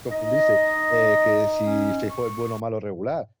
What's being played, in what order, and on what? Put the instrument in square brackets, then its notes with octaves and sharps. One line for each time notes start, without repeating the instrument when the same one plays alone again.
[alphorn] D#4 [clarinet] D#5
[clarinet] C#4
C#6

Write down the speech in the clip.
confundirse, eh, que si Feijó es bueno, malo, regular.